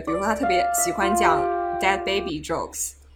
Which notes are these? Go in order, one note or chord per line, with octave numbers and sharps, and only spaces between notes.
D5
F5
E5
F4
G4